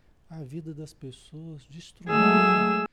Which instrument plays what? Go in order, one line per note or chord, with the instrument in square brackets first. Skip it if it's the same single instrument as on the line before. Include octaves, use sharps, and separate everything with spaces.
[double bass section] F#3 G#3 A3 [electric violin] G#4 E6